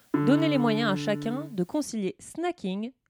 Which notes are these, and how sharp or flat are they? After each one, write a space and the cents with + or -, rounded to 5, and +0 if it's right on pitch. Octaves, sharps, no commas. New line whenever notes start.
D3 -10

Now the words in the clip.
Donner les moyens à chacun de concilier snacking